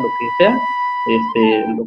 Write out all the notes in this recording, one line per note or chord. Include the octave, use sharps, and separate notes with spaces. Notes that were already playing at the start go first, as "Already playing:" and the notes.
Already playing: B5
C6
B5
A5
G5